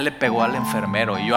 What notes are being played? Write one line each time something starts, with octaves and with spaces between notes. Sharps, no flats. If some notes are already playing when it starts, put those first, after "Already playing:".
B2 F#3 A3 F#5 A5
G5 B5
D3 A3 A5 C6
A2 G3
E3 A3 F#5 A5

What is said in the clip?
le pegó al enfermero y yo